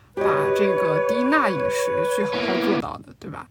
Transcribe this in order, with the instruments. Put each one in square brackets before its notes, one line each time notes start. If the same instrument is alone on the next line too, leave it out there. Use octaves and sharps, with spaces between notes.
[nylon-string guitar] G4 D#5 [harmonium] B4 [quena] C#5
[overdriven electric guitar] A#3 B3 [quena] E4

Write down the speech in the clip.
把这个低钠饮食去好好做到的，对吧？